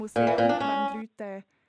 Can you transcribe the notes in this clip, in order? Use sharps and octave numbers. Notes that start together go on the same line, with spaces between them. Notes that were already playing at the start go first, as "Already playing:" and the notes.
A#2
E3
A#2
D4
C#4